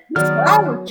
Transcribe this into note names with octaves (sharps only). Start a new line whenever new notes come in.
D#3 F#3 B3 G#4 D5 F6